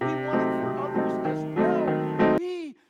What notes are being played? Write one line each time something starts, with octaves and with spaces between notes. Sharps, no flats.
C3
F#3 A3 C4 D#4
C3
F#3 A3 C4 D#4
D#3
F#3 A3 C4 D#4
D#3
F#3 A3 C4 D#4